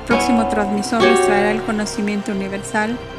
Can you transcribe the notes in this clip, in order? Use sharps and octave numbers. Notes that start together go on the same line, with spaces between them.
B3 C#4 E4
F#4 G4 C#5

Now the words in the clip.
próximo transmisor les traerá el conocimiento universal